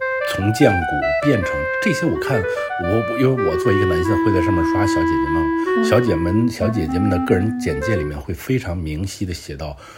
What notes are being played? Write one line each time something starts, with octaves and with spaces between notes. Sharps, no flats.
C5
D5
F#5
G5
F#5
E5
D5
C5
E4
F#4
G4
A4
B4
D5
F#5
D5
G4
F#4
F#4
E4
E4
F#4
E4
A3
B3
C4
B3
B3
A4
C5
F#4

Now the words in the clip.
从荐股变成这些，我看我我因为我作为一个男性，会在上面刷小姐姐们，小姐们小姐姐们的个人简介里面会非常明晰的写到，